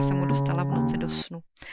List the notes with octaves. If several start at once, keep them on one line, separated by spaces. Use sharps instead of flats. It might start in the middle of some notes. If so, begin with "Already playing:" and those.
Already playing: C#3
C#3
D#2